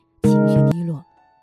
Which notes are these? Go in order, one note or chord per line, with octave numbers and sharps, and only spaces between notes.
C#3 G#3 D#4 A#4
C#3